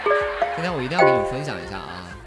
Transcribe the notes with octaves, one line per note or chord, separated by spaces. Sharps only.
G#4 D5
F5
F4 G4 C5 D#5 F5 G5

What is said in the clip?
今天我一定要给你们分享一下啊。